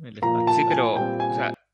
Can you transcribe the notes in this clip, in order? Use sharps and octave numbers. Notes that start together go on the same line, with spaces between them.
A#2 F3 A#3 A#5
A5
G#5
A#2 G3 C4 G5
G#5